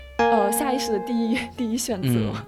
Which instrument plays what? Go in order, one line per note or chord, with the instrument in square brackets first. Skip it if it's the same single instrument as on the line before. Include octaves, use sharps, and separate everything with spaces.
[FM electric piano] A#3 [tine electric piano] G#5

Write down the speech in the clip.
呃下意识的第一第一选择。